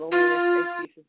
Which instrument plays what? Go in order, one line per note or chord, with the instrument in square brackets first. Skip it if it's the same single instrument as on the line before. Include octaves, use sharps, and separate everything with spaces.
[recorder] F4